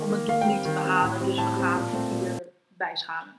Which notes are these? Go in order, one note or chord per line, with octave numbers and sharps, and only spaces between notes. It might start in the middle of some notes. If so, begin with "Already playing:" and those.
Already playing: D#3 A#3
A#3
D#3 F5
G5
G3 C4
D#3
G3 C4
A2
G3 C4
A2 A5
G3 C4
A#2
A3 C4
A#2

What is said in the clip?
om het doel niet te behalen, dus we gaan hier bijschalen.